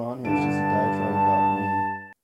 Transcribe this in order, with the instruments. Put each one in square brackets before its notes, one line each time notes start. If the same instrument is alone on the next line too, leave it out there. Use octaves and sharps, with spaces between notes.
[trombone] G2 [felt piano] D3 D7 [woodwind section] A5